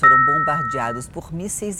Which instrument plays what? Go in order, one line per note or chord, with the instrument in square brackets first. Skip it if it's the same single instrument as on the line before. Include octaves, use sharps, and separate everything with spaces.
[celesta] E6 A#6